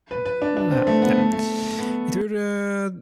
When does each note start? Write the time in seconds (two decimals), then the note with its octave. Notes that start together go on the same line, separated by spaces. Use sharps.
0.11 B4
0.26 B4
0.42 D4
0.57 D4
0.71 C4
0.87 A3
1.02 B3
1.18 A3
1.33 A3
1.79 B3